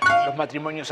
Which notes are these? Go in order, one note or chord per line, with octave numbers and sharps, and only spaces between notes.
F5 C#6 F#6